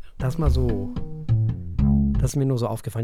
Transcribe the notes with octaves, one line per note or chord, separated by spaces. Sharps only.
E3
D2
B3
D#3
A2
F2
C#2
A1